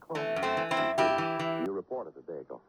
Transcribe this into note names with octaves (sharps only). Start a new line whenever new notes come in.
E3 A3
F#2
A3 C4
E3
C4 E4
F#2
G2 E4 G4
E3
E3